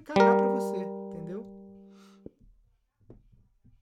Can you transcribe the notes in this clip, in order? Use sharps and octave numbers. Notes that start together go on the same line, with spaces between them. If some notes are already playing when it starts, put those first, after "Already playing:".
G3 A#4